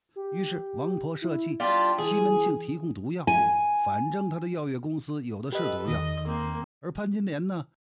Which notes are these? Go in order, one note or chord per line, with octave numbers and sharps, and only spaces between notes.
G4
E4
G3 D4 F4 A6
E3 G#4
G#5
G4 A4 B4 D#5
E2 D#3 D#5
A#3 C4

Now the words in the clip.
于是，王婆设计，西门庆提供毒药，反正他的药业公司有的是毒药。而潘金莲呢？